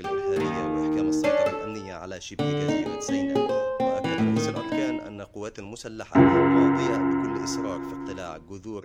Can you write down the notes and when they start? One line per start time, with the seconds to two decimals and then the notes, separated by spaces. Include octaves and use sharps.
0.04 G4
0.36 D#2 D#3
1.24 C#4 D4
1.46 A4
2.39 D3
2.69 D#4
2.86 G#4
3.08 C#4
3.35 G#4
3.49 C5
3.80 C4
4.04 E3
4.18 A2
4.36 D#3
4.56 E4
4.72 D#4
6.15 C#2 F#2